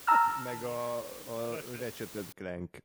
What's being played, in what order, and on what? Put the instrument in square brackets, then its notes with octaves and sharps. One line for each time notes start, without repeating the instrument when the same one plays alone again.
[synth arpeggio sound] A5 A#5 E6 F6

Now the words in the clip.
meg a, a Ratchet Clank.